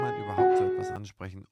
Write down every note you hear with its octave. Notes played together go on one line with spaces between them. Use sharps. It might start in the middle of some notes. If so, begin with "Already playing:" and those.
Already playing: G#4
F#4